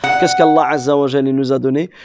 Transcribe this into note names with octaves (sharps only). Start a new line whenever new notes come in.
F#5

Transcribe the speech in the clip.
Qu'est-ce qu'Allah Azza wa nous a donné?